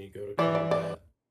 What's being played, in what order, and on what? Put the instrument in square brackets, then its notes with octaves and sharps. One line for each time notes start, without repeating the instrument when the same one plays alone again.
[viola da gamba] E3 [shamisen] D5
[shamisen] D5
D5